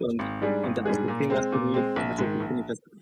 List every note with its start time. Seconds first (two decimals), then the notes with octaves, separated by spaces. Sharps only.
0.19 G#1
0.41 G#2 G3 D4 G#4
0.63 G#1
0.85 G#2 G3 D4 G#4
1.08 A#2
1.30 G#3 C4
1.52 A#2
1.74 G#3 C4
1.96 A#1
2.18 G#2 D#3
2.40 A#1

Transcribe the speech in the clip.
und, und da als Systemgastronomie tatsächlich finde ich das